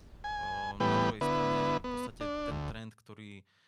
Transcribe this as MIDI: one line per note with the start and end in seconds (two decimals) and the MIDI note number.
0.24 0.71 80
0.80 1.10 45
0.80 1.10 52
0.80 1.10 55
0.80 1.10 59
0.80 1.10 71
0.80 1.10 79
1.21 1.77 50
1.21 1.77 59
1.21 1.77 64
1.21 1.77 71
1.84 2.07 59
2.21 2.50 62
2.51 2.70 38